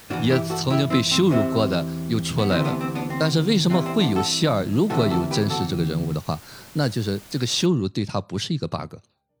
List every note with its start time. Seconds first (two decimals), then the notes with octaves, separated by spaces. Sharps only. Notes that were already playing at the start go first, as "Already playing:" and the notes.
0.10 G2 E3 D4 F#4
0.30 E4 G4
0.50 F#4 A4
0.70 E4 G4
0.90 C4 E4
1.11 C4
1.31 E2 C3 E3 C4
2.39 B3
2.51 D2 C3 E3 C4
2.65 B3 D4
2.81 C4
2.95 B3 D4
3.10 C4
3.70 C2 C3 E3 C4
3.86 C4
4.00 B3 D4
4.15 F#4 A4
4.90 D2 C3 E3 F#4 A4
5.10 F#4 A4
5.31 G4 B4
5.50 F#4 A4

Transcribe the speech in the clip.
也曾经被羞辱过的又出来了，但是为什么会有希尔？如果有真实这个人物的话，那就是这个羞辱对他不是一个 bug，